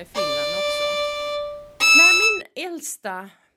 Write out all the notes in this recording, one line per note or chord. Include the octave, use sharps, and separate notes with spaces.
D5
E6